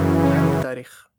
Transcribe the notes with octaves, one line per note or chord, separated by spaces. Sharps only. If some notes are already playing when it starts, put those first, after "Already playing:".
Already playing: F#2 C#3 E3
C#4